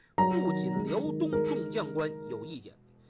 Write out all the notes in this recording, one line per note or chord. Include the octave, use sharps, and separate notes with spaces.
F#3 A#5
D#3
G#3
D#3
G#3 A#4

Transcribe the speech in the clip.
不仅辽东众将官有意见，